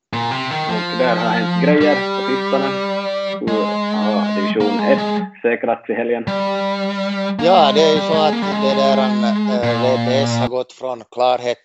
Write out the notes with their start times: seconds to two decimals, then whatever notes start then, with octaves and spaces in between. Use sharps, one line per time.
0.13 A#2
0.31 C3
0.51 D#3
0.69 F3
1.81 G3
3.48 G#3
4.61 A#3
4.79 G#3
4.98 G#3
6.28 G3
7.39 A#3
7.58 G#3
7.77 G3
7.96 G3
8.14 G#3
8.33 A#3
8.42 G3
8.52 G#3
9.63 A#2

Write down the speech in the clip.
och där har hänt grejer på sistone. Hur har division 1 säkrats i helgen? Ja, det är ju så att det där eh, äh, VPS har gått från klarhet